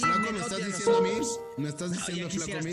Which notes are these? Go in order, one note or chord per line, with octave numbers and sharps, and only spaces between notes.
E6 B6
A#4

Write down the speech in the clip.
Flaco, ¿me estás diciendo a mí? ¿Me estás No, diciendo ya flaco a quisieras mí?